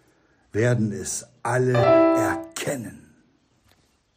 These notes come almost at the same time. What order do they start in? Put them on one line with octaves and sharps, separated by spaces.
D5 G4 E5 E4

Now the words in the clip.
werden es alle erkennen.